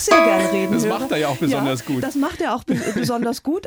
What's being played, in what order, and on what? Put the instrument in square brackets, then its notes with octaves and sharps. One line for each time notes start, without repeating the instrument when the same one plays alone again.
[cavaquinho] E4 C#5 D#6